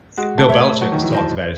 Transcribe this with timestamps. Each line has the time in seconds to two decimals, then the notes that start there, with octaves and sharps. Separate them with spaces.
0.17 G#3 F#4
0.38 A3
0.49 C#5 E5
0.60 A3
0.81 F#3 F#4
0.92 D#3
1.02 E3
1.13 C5 D#5 A5